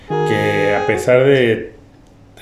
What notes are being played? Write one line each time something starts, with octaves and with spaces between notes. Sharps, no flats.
D#3 F#4 G#4 A#4
G5
F#4
C3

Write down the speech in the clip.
que a pesar de,